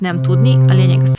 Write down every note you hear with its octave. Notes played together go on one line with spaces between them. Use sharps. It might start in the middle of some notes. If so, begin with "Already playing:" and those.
C3